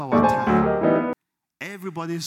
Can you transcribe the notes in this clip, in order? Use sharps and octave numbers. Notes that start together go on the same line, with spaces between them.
A#1 D#2 G#2 A3 D5 C#6
C5 G#5 A5
D2 F#3
G4 A#4 D#5
E3 G3 B3 D#4
B3